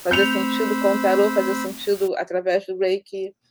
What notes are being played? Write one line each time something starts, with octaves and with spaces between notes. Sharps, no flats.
A3 C4 C5 B5 E6 G6 C#7 F7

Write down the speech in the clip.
Fazer sentido com o tarô, fazer sentido através do reiki,